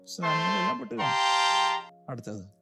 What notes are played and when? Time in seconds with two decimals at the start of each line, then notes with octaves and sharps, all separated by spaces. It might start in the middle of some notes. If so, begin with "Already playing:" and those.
0.22 A3 C5 A5 C6
1.00 G4 F5 G5 A5 A#5 C6